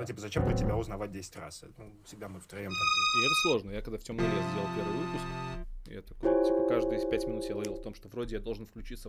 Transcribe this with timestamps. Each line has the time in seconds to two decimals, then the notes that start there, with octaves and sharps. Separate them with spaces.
0.37 D1 A1 F#3 B3 C4
2.68 D#6
4.18 C3 F3 F4 E5 A5 D#6
6.23 E4 F4 G4 C5 C#5 G#5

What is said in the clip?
Ну, типа, зачем про тебя узнавать 10 раз? Ну, всегда мы втроем там пиздец. И это сложно. Я когда в темный лес делал первый выпуск, я такой, типа, каждые пять минут я ловил в том, что вроде я должен включиться